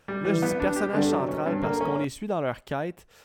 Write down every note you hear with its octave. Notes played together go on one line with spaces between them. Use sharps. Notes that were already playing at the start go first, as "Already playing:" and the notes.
G3
E3 G3
B3
D4
G4
G2 D3
F#3
B2 C#4
G2
D3 A#3
C#4